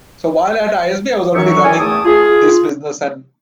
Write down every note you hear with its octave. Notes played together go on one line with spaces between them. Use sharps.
F#2 E3 F#3 D#4 E5 C#6
E4 A#4 D5 G5 G#5
E2 A3 A5 D6 D#6
F4 G#4